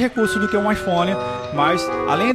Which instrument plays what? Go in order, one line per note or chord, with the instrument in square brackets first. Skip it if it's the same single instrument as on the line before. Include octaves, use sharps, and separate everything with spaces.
[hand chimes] F#4 E6 F#6
[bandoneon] G3
B2 D#6
[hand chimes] E4 C5 D7 [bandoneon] G4
[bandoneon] B3 F#4 G#4
G2 G4 G5